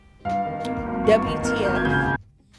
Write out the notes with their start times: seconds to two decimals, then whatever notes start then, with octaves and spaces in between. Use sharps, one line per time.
0.25 G2 F5
0.45 D#3
0.65 A#3
0.86 G#1
1.05 G2 C#6
1.25 D#3
1.45 A#3 F6
1.65 G#1 G6
1.76 G#6
1.85 C#3 G6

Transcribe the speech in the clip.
WTF.